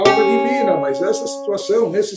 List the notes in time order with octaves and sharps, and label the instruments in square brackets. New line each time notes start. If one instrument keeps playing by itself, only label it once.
[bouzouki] C#4 [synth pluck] G4